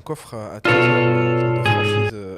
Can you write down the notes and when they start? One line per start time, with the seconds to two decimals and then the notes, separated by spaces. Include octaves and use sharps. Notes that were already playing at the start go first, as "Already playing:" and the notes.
0.65 B2 F4 A4 B4 C#5 D5
1.66 G#2 G#4